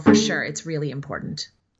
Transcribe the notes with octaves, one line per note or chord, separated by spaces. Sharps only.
G2 D3 G#3 A3